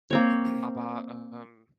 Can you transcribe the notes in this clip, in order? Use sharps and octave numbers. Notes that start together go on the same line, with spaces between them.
A#3 C4 C#5